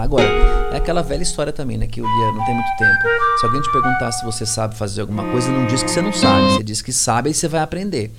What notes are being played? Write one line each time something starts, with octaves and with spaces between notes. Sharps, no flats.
G#4 A#4 F#5
B5
G5
G6
A#4
D6
D6
F#5
F3 D#4
G2 C4 C5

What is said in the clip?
Agora, é aquela velha história também, né, que eu lia não tem muito tempo. Se alguém te perguntar se você sabe fazer alguma coisa, não diz que você não sabe. Você diz que sabe e você vai aprender.